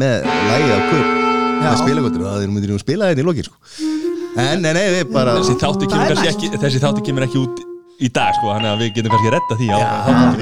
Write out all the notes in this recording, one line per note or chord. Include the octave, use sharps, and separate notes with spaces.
B3 G#4 A4 F#5
D#4
F4
F4
F#4
A3
F#4
G3
G#3
G#3
F4
G#5
F7
B5
G#5
E2